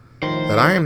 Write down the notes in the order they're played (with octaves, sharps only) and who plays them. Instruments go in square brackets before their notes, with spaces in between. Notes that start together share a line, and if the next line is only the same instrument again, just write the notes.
[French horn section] A2 F3 [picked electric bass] D#3 [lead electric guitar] C5